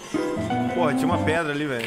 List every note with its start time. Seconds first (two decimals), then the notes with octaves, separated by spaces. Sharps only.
0.14 D#4 F4 G4 B4
0.36 F2 A2 E5
0.50 A#2 B3 B4 F#5
0.69 B3 B4 C5 E5 F#5
0.89 C4
1.11 G2 D4 D#4 C5 F5 A5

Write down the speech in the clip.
Porra, tinha uma pedra ali, velho.